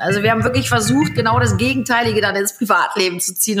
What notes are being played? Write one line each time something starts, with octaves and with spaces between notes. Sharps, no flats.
C3 E3
A2 C3
G2 A#2
G2 A#2
A2 C3
A#2 D3
D3 F3
A2 C3
G2 A#2
A2
A#2